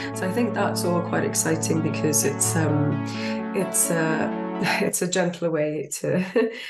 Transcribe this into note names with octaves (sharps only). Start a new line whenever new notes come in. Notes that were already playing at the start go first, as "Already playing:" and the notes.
Already playing: A2 F#3 A3 C#4
A3
F#3
A2
C#4
A3
F#3
A2
C#4
A3
F#3
A2
C#4
C#4
A3
F#3
E4
C#4
A3
F#3
E4